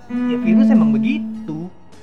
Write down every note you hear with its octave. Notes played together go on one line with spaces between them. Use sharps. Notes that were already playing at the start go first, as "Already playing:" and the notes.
B3
A3